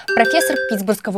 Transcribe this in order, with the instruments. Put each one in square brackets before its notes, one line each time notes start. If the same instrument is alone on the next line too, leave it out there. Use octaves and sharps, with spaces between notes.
[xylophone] G4 G6
C5 G6
C5 G#6
C5 G6